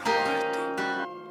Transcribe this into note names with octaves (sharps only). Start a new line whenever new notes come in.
A#3 D#4 G4 A#4
C#4
G3 F#4